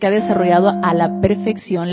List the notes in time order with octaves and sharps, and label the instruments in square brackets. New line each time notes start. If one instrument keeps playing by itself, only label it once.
[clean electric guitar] G2 F4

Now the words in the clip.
que ha desarrollado a la perfección